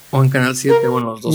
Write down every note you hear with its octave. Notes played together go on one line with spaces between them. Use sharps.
A#4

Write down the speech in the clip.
O en Canal 7, bueno, los dos.